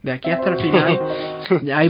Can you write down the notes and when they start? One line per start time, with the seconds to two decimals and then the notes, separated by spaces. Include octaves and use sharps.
0.24 C4 E5
0.38 F#4 C5
0.53 C5
0.62 F#4
0.67 C5
0.81 F#4 C5
1.00 D#3
1.10 D#5
1.20 D#3